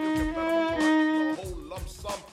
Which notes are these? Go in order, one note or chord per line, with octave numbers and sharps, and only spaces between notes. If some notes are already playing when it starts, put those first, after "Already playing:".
Already playing: D#4
E4
D#4